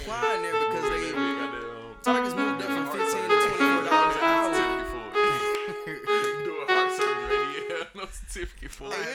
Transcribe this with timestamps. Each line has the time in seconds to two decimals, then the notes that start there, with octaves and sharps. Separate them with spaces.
0.22 A4
0.53 A4
0.83 G#4
1.14 C#4
2.06 B3
2.37 C#4
2.67 C#4
2.99 A4
3.29 G#4
3.60 C#4
3.91 D#4
4.22 E4
4.52 F#4
5.14 G#4
6.07 G#4
6.68 F#4
6.99 G#4
7.30 G#4